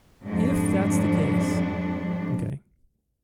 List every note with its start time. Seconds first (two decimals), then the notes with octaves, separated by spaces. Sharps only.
0.23 F2 G#2 G3 D4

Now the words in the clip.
if that's the case, okay,